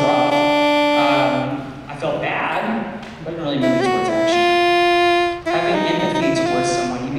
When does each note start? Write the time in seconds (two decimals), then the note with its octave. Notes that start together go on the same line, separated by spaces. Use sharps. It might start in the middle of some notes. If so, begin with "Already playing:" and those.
Already playing: D4
0.31 D4
3.62 E4
3.81 G4
3.85 F#4
4.09 E4
4.33 F4
5.46 E4
5.51 F4
5.75 D#4
5.99 D#4
6.14 D#4
6.22 E4
6.35 E4
6.46 F4